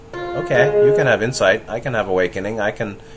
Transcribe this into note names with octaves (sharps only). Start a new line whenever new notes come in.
F4
G#3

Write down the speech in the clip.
Okay, you can have insight. I can have awakening. I can,